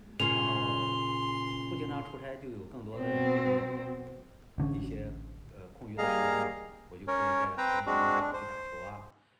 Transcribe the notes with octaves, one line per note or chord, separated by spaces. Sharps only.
A#2 C#3 C6 F7
B2 C4
A1 D3 C4 C#4
G3 A#3 G#4 D#5 F5 A#5
C#4 A#4 C#5
C4 B4 C5 G5 A#5
G#3 C4 D4 F#4
D4
C5